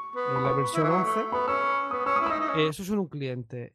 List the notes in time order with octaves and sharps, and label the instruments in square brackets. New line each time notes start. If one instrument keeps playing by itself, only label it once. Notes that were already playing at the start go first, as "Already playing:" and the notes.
Already playing: [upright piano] C#6
[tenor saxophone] B3
[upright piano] B5
C#6
[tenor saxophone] E4
E3
F#3
A3
[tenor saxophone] B3 [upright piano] B5
[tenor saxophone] C#4 [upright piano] E6
[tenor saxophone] B3 [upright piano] D#6
[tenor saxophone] C#4 [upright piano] E6
[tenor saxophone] E4 [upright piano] D#6
[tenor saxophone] D#4 [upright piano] E6
[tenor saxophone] D#4
C#4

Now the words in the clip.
en la versión 11. Eh, eso es un cliente.